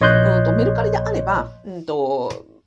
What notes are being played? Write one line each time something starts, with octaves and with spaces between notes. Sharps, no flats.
A#1 C#5 D#5 C6 F#6 G6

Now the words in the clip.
うんと、メルカリであれば、うんと、